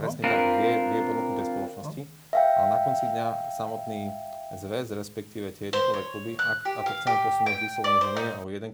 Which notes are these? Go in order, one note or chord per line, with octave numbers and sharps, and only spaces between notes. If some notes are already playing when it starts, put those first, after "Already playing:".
C4 D4 F4 A#4 B4
E5 F5 G5
C5
C#5
F#6
G4
F5
G4
G5
D5
C5
D#4